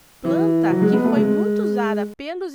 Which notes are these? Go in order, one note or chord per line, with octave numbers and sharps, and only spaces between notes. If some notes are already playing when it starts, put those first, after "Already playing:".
E3
F#3
G#3
B3
A3
G#3